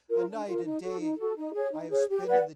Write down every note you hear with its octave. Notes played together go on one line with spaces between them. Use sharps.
F4 A#4
D4
F4 A#4
D#4
F#4 A4
D#4
F#4 A4
D#4
G#4 C#5
D#4
G#4 C#5
G4
B4 D5 F#5